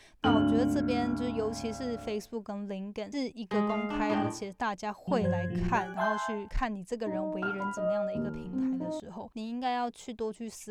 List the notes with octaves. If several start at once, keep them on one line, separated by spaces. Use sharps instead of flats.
G#1 D2 A3 F6 F#7
G#3
F5
D4
A2 G#3 G5
F#3 A3
G2 F3 C5 G#6
A2 F3 F#3
G4 D5 G#5 F#6
E5 G#5 A5 C6 F#6 G6
D#4
F6
B5
D#5
D#2
C4
D#4